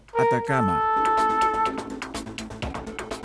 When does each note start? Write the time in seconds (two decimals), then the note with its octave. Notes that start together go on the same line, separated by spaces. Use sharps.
0.15 A#4
0.49 A4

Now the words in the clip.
Atacama.